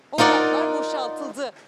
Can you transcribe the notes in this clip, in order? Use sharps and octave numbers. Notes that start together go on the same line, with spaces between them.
D#4 F4 A#4 D5 F#5